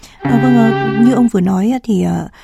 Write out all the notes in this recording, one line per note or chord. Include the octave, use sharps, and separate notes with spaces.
C#3 G4